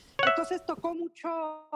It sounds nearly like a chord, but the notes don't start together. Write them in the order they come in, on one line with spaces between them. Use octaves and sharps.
C#5 F#5 E5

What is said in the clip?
entonces tocó mucho